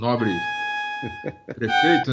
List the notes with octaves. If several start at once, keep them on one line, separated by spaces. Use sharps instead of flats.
G#5
F#5 G5